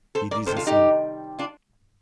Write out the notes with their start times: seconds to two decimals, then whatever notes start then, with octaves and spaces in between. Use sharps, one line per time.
0.15 A4 C5
0.31 A#4 D5
0.46 C3 D#3 G3 A4 C5
0.57 F4 A4
0.67 D#4 G4
1.39 D4 F4